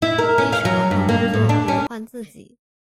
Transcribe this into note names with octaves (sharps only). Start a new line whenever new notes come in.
E4
A#4
C#4
F5
F#3
G2
A#3
A2
D4
C#4